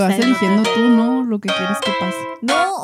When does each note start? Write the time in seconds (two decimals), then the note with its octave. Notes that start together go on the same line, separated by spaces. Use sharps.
0.22 E4
0.64 A#4 D#5
1.48 C#4 D#5 G5
1.82 E4 C5
2.48 B3 F4 C#6 F6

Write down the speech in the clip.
vas eligiendo tú, ¿no? Lo que quieres que pase. No,